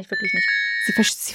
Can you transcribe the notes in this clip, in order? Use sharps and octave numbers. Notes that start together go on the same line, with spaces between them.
A6
C#7
A#6
G#6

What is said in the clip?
ich wirklich nicht. Sie, ver sie